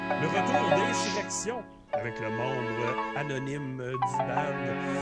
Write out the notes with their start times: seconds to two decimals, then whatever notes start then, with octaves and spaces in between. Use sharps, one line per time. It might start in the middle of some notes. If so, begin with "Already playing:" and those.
Already playing: A2 F#3 C#4 E4
0.10 D5 F#5
0.37 D5 F#5
0.54 D5 F#5
0.71 D5 F#5
1.93 A3 E4 A4 C#5 D5 F#5
2.88 D6
2.98 A5 C#6
3.94 C#6
4.02 C#3 F#3 C#4 G5 B5
4.14 A5
4.19 E5 G5
4.37 F#5 A5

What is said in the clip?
le retour d'insurrection avec le membre anonyme euh, du band.